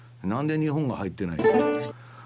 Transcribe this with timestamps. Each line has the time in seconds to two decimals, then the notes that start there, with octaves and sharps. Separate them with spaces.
1.39 E4
1.44 A4
1.49 G3
1.54 B3
1.59 D4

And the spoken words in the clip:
なんで日本が入ってないのと。はい